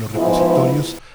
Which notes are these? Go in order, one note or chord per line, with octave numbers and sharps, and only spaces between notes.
G#2 F3 G#3 B3 E4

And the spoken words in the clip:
los repositorios